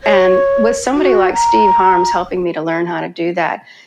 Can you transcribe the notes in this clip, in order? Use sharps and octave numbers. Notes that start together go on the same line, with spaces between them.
C#5
F#4
A#5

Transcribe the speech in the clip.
And with somebody like Steve Harms helping me to learn how to do that,